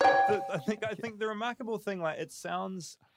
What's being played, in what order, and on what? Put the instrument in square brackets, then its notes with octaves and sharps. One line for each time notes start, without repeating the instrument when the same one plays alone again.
[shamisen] C#5 G5